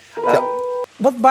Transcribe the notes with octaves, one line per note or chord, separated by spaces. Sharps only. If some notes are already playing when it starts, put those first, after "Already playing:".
A#4
B4
G5